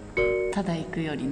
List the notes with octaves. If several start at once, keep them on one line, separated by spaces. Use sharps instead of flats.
F#4 A#4 D5 C#7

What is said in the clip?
ただ行くよりうん。